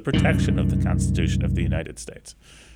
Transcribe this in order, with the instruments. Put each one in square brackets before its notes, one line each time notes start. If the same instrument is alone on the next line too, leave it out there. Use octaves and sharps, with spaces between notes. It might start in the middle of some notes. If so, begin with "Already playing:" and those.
[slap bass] C2 F#2 A2 D#3